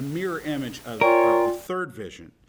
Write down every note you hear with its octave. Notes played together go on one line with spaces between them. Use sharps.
F4 A#4 C#5 D5 G5 G#5